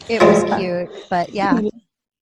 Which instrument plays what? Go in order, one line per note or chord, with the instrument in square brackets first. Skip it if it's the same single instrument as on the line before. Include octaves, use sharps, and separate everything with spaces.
[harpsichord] F3 G3 G#3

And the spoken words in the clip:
It was cute, but yeah.